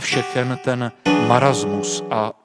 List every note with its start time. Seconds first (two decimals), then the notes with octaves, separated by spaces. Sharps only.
0.12 F#4 G4
1.06 E3 F#3 D4 G#4 B4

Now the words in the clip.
všechen ten marasmus a